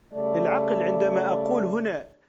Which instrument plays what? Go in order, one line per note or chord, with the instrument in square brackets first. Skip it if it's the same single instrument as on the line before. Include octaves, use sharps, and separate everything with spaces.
[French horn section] C#3 G3 A3 D5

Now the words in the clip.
العقل عندما أقول هنا